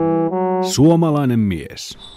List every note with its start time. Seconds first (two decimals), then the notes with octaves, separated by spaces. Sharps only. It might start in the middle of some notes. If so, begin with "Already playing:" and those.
Already playing: E3
0.31 F#3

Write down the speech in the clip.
Suomalainen mies.